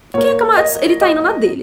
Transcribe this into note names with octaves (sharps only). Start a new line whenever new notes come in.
A#2 A#3 C#5
D#5
D#5